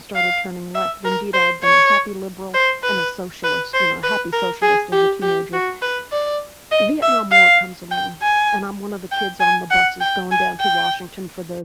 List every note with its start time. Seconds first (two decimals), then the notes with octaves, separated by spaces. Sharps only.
0.15 F5
0.75 E5
1.05 A#4
1.34 C5
1.64 C#5
2.54 C5
2.83 B4
3.44 B4
3.74 C5
4.04 B4
4.33 A#4
4.62 G#4
4.92 G4
5.22 G4
5.53 F#4
5.82 B4
6.12 D5
6.72 D#5
7.03 E5
7.32 F5
7.91 G5
8.22 G#5
9.12 G5
9.41 G#5
9.71 F#5
10.01 G5
10.31 G#5
10.61 G5